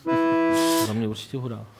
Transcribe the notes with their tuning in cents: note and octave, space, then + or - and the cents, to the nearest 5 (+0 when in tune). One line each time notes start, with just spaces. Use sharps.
E4 +0 B4 +0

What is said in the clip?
za mě určitě hurá.